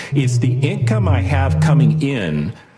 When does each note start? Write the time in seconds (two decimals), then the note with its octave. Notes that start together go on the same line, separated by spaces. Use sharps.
0.12 C#3
0.24 B2
0.35 A#2
0.46 B2
0.58 C#3
0.81 A#2
1.03 F#2
1.26 F2
1.49 D#3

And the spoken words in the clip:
It's the income I have coming in